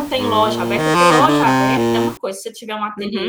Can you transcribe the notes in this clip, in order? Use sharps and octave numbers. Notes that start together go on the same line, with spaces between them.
G#2
A#2
D#3
F3
D#3
C3
D3
C3
A#2